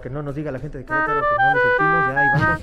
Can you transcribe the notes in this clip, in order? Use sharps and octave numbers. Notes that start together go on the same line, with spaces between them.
D#4
A4
D5
G5
B4
G4
G#5
D#4